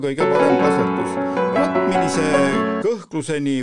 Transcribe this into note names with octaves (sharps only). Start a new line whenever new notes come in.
F#3 A4
C#4 B4
F#4
F#2
A4
F#2
F#3
C#4
F#2 B4
F#2 E5
F#3 E5
C#4 F#5
F#2
F#2 C#5
A3